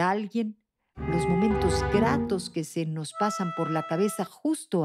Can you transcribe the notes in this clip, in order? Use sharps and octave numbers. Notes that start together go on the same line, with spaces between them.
D2 C3 G4 G#4
C#2 F#2 B3
F#2 D3 F3 F#3 A#3
E5